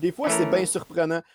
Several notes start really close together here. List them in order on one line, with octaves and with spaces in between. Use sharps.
C#4 E3 A3 A#4